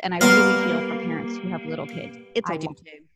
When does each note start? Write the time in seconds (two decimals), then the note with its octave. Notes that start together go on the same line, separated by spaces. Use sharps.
0.21 G3 A#3 B3 F5 A#5 C6